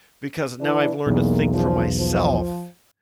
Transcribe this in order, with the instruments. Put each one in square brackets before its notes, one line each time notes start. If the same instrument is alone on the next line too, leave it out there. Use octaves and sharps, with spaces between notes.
[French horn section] E3 D4
[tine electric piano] B1 E2 [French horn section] A#3
[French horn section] A#2 C#3 F3
F3